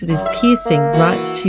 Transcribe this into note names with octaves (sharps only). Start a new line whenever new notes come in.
F#2
E5
A#3
E3 F#4